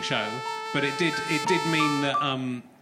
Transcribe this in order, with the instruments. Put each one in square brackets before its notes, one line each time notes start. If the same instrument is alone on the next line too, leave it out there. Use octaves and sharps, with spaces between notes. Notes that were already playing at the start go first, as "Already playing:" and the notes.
Already playing: [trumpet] A4
[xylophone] A#5
A#5
G6
G6
[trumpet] A4 [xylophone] A#5
[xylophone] D6
D6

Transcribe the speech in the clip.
show, but it did it did mean that um,